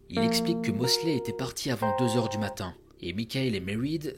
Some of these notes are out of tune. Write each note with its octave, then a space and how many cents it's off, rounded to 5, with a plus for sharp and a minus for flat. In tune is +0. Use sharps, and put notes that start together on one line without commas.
F3 -20 A#3 -35
F#4 -45 A#4 +0
C5 +0 G5 +0 A#5 +0